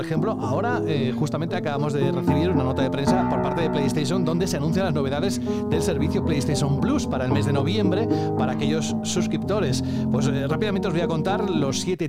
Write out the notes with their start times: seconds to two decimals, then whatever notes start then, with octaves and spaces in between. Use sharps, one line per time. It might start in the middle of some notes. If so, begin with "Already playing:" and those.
Already playing: E3
0.16 G#1
0.43 G#2
0.69 E3
0.96 A#2
1.22 A#2
1.48 A3
1.75 A3
2.01 F3
2.27 F2
2.54 F2
2.80 F2
3.07 B1
3.34 F#3
3.60 F#3
3.86 B1
4.12 B2
4.39 E2
4.66 F#1
4.93 F#1
5.18 B2
5.46 G#3
5.72 E2
5.98 F1
6.25 B3
6.51 G3
6.78 D#2
7.04 B3
7.31 G#2
7.57 G#2
7.84 D#3
8.10 D#3
8.37 A1
8.63 A1
8.89 A1
9.17 A1
9.43 F1
9.69 F1
9.95 F1
10.22 C3
10.48 A#3
10.75 F#3
11.01 A#3
11.28 F#3
11.55 G#1